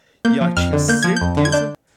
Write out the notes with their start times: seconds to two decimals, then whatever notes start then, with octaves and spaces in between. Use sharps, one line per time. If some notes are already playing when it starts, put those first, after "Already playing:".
0.25 A#3 G6
0.41 F3
0.57 F2 F6
0.73 D3
0.88 A#3 G6
1.02 F3 G#6
1.16 F2 G6
1.37 D3
1.45 G#6
1.52 D4 G6